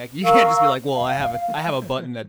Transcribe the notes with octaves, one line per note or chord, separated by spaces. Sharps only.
A#4 F5 C#6 E6
F5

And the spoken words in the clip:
Like, you can't just be like, "Well, I have a I have a button that